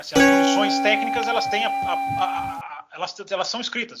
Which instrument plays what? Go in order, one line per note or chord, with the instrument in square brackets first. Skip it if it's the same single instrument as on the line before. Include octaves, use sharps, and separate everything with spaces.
[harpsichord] C#4 [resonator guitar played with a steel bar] B4 C#5 [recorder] G5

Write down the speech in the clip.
Assim, as punições técnicas, elas têm a, a, a, elas, elas são escritas.